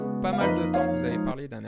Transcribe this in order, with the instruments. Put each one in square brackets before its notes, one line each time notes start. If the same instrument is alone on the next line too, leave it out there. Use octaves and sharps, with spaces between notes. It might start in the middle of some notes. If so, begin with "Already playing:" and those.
Already playing: [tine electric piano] C#3 G#3 B3 F#4
[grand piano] F5
[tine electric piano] F2 F3 A#3 D#4 [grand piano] B4 D#5
[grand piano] C#5 F5
[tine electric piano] F3 G#3 D#4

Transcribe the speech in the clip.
pas mal de temps, vous avez parlé